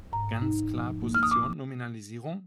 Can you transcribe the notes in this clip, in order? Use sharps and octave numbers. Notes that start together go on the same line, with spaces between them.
G#2 A#5
D#4
F3
A#3
F6
D#6
D6